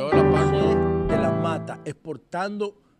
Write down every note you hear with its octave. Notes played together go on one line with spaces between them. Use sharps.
E2 D3 G3 G4
G4
E2 E3 G3
A2 E3 G3 E4